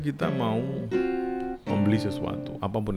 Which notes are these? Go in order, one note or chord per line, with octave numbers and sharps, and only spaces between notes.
F3 G3 C#5 E5
C4 F4 F#4
C3 A3 C4 D4 C#5 A#5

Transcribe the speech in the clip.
kita mau membeli sesuatu, apa pun